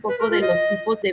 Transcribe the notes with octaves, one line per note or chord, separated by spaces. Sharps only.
B4
A#4
F4
D#5